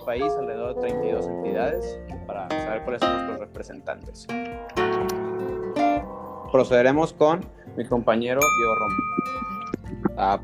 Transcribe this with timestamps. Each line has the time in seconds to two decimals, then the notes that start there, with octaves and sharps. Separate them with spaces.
0.19 G#4 F5 D6
0.76 F2 B3
1.42 A#3
2.50 D#3
3.02 C4 F4 D#5
4.29 A#3
4.77 A2 F#3 A3 F#4
5.76 D4 F5
8.42 D#6 D7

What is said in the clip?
país alrededor de 32 entidades para saber cuáles son nuestros representantes. Procederemos con mi compañero Diego Romo. Ah,